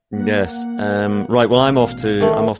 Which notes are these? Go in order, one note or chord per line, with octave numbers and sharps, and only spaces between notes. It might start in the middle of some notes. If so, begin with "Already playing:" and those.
A#3 F#5
A1 B2 F5
D#3 A3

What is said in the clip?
Yes. Um, right. Well, I'm off to I'm off